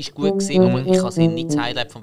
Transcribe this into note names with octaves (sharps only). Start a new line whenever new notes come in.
G3
F#3
F#3
E3
D3